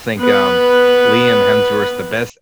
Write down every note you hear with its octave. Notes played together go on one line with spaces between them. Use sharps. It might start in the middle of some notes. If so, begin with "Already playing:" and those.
B3 B4